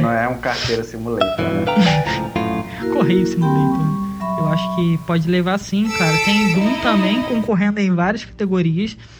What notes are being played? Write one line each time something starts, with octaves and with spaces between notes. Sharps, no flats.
E5
G2 B2 E3
D3 B4 F5 G5 A#5
B4 D5 G5 G#5
C#2 A2 F3 A#5
F#2 A2 F4
A#3 E4 F#4 A#4
F#3 A#3 C4 G4 G5 B5
G3 C#6
F#3 E5 B5 C#6
A4 E6 B6 D7
D#4 E4 D#5